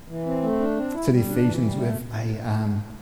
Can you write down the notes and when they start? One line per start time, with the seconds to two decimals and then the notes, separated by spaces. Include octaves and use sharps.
0.08 E3
0.26 C4
0.43 A3
0.60 D4
0.77 C4
0.94 E4
1.10 G3
1.28 D4
1.44 E3
1.62 G3
1.78 A3